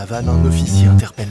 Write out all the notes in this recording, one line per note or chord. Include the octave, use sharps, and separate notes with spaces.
E2
G2